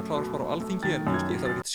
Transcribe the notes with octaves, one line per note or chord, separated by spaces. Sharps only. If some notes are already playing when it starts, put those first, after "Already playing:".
Already playing: F#2 A3
B2
B2
A3
D#3 A6
F#2
G#6
F#3
A6